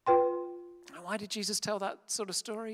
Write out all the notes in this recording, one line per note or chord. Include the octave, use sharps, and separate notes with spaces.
F4 B4 G5 C6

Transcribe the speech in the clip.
Why did Jesus tell that sort of story?